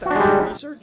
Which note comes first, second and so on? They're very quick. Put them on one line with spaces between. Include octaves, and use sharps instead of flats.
F#4 D4 G#3 G3